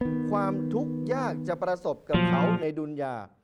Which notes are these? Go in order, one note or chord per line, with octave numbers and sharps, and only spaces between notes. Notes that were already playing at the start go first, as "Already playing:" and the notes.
D#3 B3
A#2 F3 F#3